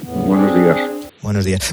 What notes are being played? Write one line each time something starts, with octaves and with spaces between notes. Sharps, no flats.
E2 A2 B3
C4 D4 G#4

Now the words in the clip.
Buenos días. Buenos días.